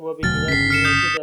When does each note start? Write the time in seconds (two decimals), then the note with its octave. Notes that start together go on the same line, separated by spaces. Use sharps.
0.23 E1 D2 F#3 F6 A6
0.48 G1 C#3 B6 C7
0.70 F6 C#7 E7
0.84 D#6 G6 B6